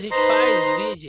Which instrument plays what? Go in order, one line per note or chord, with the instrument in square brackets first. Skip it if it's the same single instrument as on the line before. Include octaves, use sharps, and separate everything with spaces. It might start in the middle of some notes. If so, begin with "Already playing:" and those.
[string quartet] D#4 B4 C5 [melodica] D#5 A#5 C6